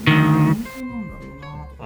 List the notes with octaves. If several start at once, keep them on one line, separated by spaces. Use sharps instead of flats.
D2 D#3